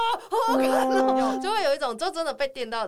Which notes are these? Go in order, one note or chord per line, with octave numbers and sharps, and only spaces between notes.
C4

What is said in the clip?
好好看哦， 就会有一种，就真的被电到。